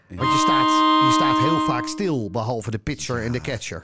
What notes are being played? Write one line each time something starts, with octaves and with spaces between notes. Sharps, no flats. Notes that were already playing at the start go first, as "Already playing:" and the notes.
D#4 C6